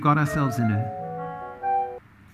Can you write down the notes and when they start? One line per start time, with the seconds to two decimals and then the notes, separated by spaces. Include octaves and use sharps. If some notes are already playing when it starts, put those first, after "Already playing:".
0.25 A3 D#5
0.37 E5
0.48 C#4 F5
0.59 F5
0.70 C#3 F#5
0.94 E3
1.16 C#4
1.38 B2
1.61 B2 G5